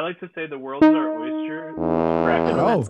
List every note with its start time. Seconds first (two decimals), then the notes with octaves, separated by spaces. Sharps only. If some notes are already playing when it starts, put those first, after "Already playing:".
0.81 D#4
1.78 E2